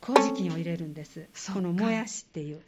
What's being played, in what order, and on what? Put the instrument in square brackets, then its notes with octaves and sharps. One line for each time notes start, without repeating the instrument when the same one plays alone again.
[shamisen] C4 C#4 A4